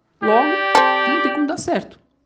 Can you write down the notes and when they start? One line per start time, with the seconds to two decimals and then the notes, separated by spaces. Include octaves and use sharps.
0.23 G4 D5 G5
0.75 C4 A4